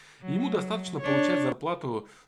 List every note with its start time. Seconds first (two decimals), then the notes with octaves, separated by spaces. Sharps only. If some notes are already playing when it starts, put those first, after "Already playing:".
0.22 F#3
1.00 D4 C#5